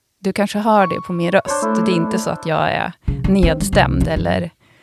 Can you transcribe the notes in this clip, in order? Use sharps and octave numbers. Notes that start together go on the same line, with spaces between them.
C#6
D4 C5 C#5
A3 E4
C#3
D3
C4
G3
C2
D#2
F#2